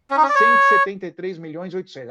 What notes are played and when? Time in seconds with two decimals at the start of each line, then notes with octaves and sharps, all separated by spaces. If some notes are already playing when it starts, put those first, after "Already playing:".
0.11 C#4
0.17 D#4
0.23 C#4
0.29 D5
0.35 C#5